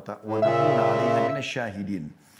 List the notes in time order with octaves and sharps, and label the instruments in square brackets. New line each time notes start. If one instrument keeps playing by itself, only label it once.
[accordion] A2
[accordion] A#2 C#3 [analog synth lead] E5